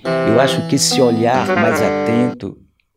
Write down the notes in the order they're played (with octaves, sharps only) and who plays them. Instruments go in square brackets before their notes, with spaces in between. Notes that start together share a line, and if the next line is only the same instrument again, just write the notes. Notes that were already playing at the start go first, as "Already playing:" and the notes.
[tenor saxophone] C3 [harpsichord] E3
[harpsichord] E3
B3
G2
[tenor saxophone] F#3
F3
E3
D#3
[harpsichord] G2 [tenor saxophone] D3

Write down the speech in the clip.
eu acho que esse olhar mais atento